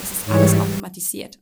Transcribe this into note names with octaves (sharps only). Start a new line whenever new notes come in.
G#2 E3 G3 C#5